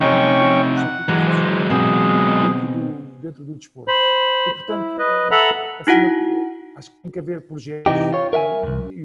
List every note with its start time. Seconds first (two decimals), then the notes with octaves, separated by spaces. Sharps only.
0.01 F2 C3 C#4 D#4 G5 C#6
0.77 F#5
1.08 E3 F#3 G#3
1.28 C5
1.70 B2 C4 G#4
3.88 C5 B5
4.69 E4
4.98 B4 D#5
5.31 A4 E5 F#5 A#5 B5
5.87 D#4 E4 F#4 F#5
7.86 C3 E3 D#4 G4
8.13 F4 C#5
8.33 A#4 E5 F5 G#5
8.63 C2 F#2